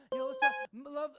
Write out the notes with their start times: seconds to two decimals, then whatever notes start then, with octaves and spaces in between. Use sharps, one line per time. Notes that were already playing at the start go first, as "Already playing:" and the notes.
0.12 C5
0.42 G#5